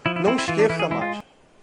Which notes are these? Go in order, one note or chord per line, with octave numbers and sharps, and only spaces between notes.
F3 E4
E4
C4 E4
E4
E3 F4
D4
E3 E4
G#4
G#3 E4
F4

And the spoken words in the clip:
Não esqueça mais.